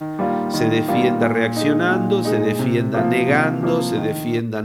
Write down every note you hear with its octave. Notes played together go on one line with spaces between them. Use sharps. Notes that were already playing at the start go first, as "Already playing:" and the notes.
Already playing: D#3
G3 A#3 F4
D#3
G3 A#3 F4
A#2
G#3 D#4
A#2
G#3 D#4
C3
F3 A#3
C3
F3 A#3
D#3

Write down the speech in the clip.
Se defienda reaccionando, se defienda negando, se defienda